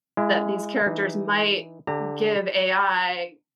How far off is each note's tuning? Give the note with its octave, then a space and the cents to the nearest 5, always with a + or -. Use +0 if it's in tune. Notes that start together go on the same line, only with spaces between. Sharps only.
G#3 -5 E4 +30
E3 +0 D#4 -15
D3 +0 G4 +30 A#5 -30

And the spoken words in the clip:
that these characters might give AI